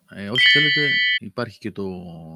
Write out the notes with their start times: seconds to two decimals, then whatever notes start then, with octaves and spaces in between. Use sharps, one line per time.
0.35 G7
0.38 B6
0.41 C#7
0.43 F#7
0.46 A6